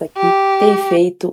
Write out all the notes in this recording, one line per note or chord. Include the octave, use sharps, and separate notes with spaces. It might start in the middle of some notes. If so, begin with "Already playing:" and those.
G4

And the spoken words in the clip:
aqui, tem feito